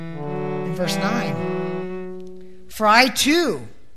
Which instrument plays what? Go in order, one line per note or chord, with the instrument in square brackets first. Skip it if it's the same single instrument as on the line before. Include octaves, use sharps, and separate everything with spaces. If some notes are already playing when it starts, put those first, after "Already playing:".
Already playing: [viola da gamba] E3
[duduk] D3
[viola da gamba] F#3
[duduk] E3 [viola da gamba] G3
[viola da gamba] F#3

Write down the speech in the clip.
in verse 9 For I too